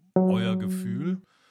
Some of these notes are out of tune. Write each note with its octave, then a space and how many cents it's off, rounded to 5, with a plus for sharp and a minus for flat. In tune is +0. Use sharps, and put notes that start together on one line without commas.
F#3 +10